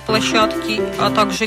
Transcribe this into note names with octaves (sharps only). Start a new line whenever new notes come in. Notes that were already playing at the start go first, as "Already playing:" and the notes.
C3
E4
E4
G3
C3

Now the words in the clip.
площадки, а также